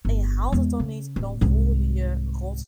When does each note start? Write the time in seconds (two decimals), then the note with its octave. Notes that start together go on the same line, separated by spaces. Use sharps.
0.05 G1
0.52 E2 G#3
0.80 C#3
1.16 D1
1.41 C2 G#2